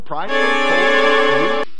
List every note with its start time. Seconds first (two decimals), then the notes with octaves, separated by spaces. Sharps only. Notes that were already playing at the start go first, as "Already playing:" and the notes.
0.26 C4 D4 G#4 A4 C#5 D5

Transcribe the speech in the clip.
Prideful? Cold? Aloof?